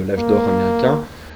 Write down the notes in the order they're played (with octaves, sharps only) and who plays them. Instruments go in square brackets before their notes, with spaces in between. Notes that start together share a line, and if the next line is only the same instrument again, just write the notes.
[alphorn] A#3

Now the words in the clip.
l'âge d'or américain,